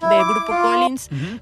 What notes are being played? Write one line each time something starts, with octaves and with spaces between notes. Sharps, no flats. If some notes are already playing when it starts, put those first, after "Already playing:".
E4
D6
F4